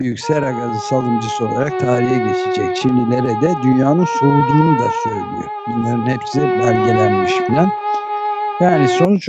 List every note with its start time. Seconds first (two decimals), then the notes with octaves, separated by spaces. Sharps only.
0.22 A#4
0.51 G#4
1.68 F#4
2.85 G#4
4.02 A#4
5.17 G#4
6.34 F#4
7.51 G#4
7.80 G#4
8.09 G#4
8.67 F#4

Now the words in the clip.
büyük sera gazı salımcısı olarak tarihe geçecek. Çinlilere de dünyanın soğuduğunu da söylüyor. Bunların hepsi belgelenmiş filan. Yani sonuç